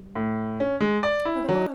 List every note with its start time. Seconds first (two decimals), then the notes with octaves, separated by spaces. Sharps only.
0.15 A2
0.60 C#4
0.80 G#3
1.03 D5
1.25 E4
1.49 F#3